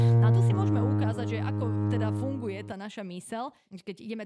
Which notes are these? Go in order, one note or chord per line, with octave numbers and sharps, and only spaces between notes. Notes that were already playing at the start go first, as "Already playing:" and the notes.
Already playing: A#2
G#2
G#2